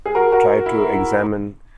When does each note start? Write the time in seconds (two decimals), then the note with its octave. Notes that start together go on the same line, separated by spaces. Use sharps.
0.06 G#4
0.15 F#4 A#4
0.32 F#4 A#4
0.66 E4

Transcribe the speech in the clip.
try to examine